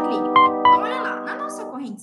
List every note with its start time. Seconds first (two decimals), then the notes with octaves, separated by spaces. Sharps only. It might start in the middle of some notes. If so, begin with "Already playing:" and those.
Already playing: G3 B3 D#4 G4
0.36 C6
0.65 B5